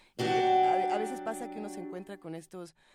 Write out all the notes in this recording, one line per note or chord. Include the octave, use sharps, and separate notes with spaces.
F#3 D4 F#4 G4